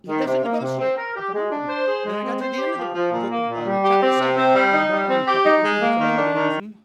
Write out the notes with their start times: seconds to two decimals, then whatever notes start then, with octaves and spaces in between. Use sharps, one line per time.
0.07 D#3
0.25 C3
0.43 A#3
0.60 C3
0.78 C4
0.96 A#4
1.14 G4
1.32 G#3
1.50 D4
1.68 C5
1.86 G#4
2.04 G#3
2.21 C4
2.39 C5
2.57 G4
2.75 F3
2.93 F3
3.11 A#2
3.29 A#3
3.47 A#2
3.65 G3
3.83 G4
4.01 C4
4.18 C3
4.37 C4
4.54 G3
4.72 D#4
4.90 G3
5.08 C4
5.26 G4
5.44 D#4
5.62 G#3
5.79 A#3
5.98 D#3
6.16 D4
6.33 D#3